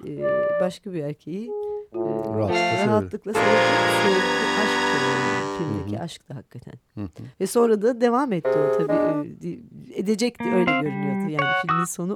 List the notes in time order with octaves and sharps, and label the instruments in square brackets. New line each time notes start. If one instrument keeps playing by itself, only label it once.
[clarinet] D5
[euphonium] G#4
[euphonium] A2 [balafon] F4
[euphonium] F3 [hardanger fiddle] A3 F5 [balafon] F4 A4 F#5
[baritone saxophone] G2 [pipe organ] A#2 G#3 F4 [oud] F3 A4 [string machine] A#5 G#6
[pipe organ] B3
[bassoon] C3 [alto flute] G#4
[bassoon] G#3 [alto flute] D4
[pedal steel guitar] A#3
C4 F5
G3
C#5 F#5
F#4 D#6 E6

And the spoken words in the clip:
e, başka bir erkeği e, rahatlıkla, rahatlıkla sevebiliyor ki sevdiği aşk da o yani filmdeki Hı-hı. aşk da hakikaten. Hı-hı. Ve sonra da devam etti o tabii e, edecekti öyle görünüyordu yani filmin sonu